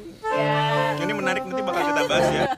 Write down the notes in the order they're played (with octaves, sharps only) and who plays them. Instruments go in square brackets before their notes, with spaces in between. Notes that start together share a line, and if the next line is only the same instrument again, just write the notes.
[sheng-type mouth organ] A4
[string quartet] D3 A3 D4 [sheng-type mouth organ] C5
[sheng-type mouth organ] D5
D5
C5
D4
C4
C4
F4
D4
[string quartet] D2 C3 F3 C4 [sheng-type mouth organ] G4